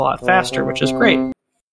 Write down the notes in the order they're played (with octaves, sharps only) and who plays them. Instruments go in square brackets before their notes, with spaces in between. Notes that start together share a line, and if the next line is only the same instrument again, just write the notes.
[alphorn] B2
C3
[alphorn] C3 [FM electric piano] C4
[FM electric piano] C4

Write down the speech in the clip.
lot faster, which is great.